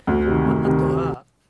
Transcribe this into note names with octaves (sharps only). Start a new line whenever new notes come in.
D2
C3 D#3
D2
C3 D#3
C3